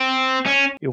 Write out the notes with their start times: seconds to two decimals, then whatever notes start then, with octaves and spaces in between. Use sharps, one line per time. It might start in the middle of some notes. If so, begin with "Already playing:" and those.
Already playing: C4
0.46 C#4